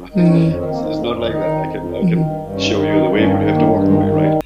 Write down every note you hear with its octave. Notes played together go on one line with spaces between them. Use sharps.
D#3
F2 C#4
F2
D#3 C4
D#3 A#3
C4
F2
C#4
F2
D#3 D#4
D#3
F2
F2
D#3
D#3
G2
G2
D#3 C#4
D#3
G2 D#4
G2
D#3 C#4
D#3
G2 A#3
G2
D#3 G#3
D#3
G3